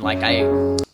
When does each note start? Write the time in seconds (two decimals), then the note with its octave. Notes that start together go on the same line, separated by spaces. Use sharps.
0.02 F#2
0.27 F#2
0.39 G#4
0.51 F#2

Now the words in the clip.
Like I